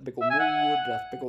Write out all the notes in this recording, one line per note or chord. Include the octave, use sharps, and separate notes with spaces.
E5
G#5
F#5